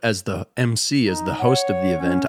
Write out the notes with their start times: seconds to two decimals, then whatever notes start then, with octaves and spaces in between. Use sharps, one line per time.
1.02 D#4
1.40 C#5 F#5
1.98 C#4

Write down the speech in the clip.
as the MC, as the host of the event,